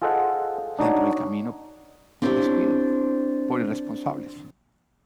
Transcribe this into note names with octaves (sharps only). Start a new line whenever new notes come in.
F4 G#4 A4 C5 D#5 F#5
D4 D#4 F#4 C#5
C4 D4 E4 G4 B4 C#5